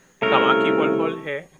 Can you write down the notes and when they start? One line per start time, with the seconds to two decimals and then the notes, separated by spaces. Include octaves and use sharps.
0.22 C2 C#3 A3 A#4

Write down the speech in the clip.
Estamos aquí por Jorge.